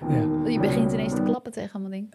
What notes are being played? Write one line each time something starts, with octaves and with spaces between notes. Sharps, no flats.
E1 D#2 D#3
C#2 B2 G3 C#4
D#3 G3 B3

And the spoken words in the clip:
Ja. Je begint ineens te klappen tegen allemaal dingen.